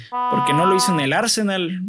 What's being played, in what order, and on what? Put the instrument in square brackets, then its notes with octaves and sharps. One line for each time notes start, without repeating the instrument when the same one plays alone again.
[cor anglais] B3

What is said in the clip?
porque no lo hizo en el Arsenal.